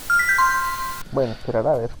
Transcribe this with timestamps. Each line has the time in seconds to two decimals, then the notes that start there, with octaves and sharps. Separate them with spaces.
0.10 F6
0.19 B6
0.29 G6
0.38 C6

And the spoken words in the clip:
Bueno, esperar a ver.